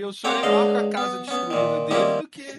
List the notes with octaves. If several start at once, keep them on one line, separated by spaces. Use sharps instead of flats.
A#3 C4 G4 C#5 F#5
C#2 D3 A4 D#5 F5
B3
B3 C#4
A#2 D#3
D#3 F3 G3 A#3 C#4 E4